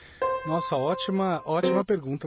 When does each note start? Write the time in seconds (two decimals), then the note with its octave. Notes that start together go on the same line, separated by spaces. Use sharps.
0.22 C5
1.63 F#3 C4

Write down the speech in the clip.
Nossa, ótima, ótima pergunta.